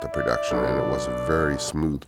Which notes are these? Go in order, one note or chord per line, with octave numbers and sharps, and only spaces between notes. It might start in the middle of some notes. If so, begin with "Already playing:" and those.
Already playing: E4
D5
B2 F#3 B3 D4 A4